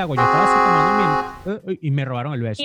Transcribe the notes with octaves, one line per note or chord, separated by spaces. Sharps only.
C4 F#4 G#4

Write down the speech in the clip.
agua. Yo estaba así tomando mi, eh, y me robaron el beso.